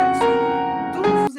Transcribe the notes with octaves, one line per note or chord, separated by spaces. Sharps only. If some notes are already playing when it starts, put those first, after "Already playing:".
Already playing: F2 C#3 F#4 F#5
A#4 A#5
C#3 F#3 G#4 G#5